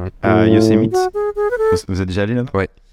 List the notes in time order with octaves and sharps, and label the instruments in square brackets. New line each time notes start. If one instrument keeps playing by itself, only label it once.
[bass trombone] A2 [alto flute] F#4
[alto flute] F4
F#4
G#4
G#4
B4
A4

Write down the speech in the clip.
à Yosemite. Vous, vous êtes déjà allé là Ouais.